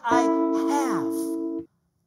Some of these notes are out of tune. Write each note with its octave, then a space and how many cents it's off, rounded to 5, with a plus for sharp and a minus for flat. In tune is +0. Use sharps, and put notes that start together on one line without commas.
C#4 +0 E4 +0 A4 +45